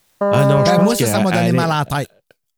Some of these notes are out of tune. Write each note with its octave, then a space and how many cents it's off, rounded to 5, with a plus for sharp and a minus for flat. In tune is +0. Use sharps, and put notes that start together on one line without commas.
G3 +40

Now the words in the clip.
ah non, je Ben, pense moi, ça, ça m'a donné elle- mal à la tête.